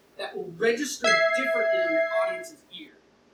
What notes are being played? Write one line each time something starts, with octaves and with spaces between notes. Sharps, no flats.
E5 G#6 C7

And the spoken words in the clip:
that will register differently on your audience's ear